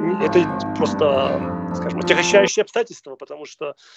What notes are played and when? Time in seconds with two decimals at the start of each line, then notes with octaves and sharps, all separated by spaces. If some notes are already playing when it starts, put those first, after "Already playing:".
Already playing: F3 G#3
0.20 G#1
0.49 G#1
0.80 G2
1.11 F2
1.41 F2
1.71 F2
2.01 F3
2.32 B3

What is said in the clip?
это просто, скажем, отягощающее обстоятельство, потому что